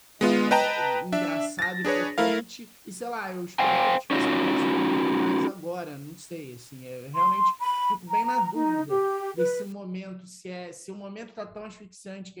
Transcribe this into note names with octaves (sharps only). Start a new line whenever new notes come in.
G#3 B3 F4
B4 D#5 G5 A5 A#5
D4 E5
A6 A#6
D4 G#4 B4 C#5
A3 E4 A#4 F5
C5 F5 G5 G#5
C#4 D#4 F4 F#4
C6
B5
A#5
D#4
G4
B4